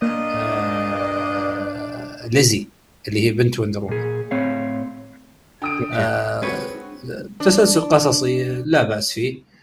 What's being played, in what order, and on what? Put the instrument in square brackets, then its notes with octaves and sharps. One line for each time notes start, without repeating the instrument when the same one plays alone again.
[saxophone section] A#2 D#5 [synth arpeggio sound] A#3 [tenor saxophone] D4
[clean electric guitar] A#2 G#4
A2 C4 C#5 F5
[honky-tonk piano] D3 [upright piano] G5 D#6 D7
[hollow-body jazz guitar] G#3 B4 C#5 [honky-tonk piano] C4 F#4
[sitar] D4